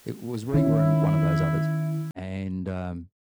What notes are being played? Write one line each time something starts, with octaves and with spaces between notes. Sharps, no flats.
D#3 C#4 E4